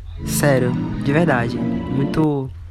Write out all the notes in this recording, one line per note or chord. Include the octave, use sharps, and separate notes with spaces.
C#3 E3 A3 B5
A2 E3 G3 B3 D4 A#5
B2 G#3 B3 D#4
C3 E3 G3 B3 D4
A#2 F3 A#3 C#4 E4 B5
B2 F#3 A3 D4 F4